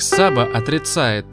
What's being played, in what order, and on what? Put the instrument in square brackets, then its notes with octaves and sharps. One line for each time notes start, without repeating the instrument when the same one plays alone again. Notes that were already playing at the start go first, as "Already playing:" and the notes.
[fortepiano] G4